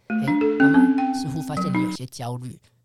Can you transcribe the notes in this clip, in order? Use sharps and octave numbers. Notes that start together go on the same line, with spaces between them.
A3
D4
A4
C#4
C4
G5
F#3
D#4